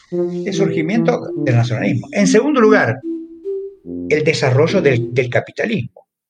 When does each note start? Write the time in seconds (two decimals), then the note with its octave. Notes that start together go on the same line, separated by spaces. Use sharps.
0.12 F3 F4
0.54 E3 G4
0.95 E3
1.26 F4
1.36 D3 E4
1.78 C3 D4
2.20 C4
2.61 C4
3.03 E4
3.44 G4
3.86 F2
4.13 A#4
4.41 A4
4.68 E2 G4
4.96 F4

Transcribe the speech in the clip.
El surgimiento del nacionalismo. En segundo lugar, el desarrollo del, del capitalismo.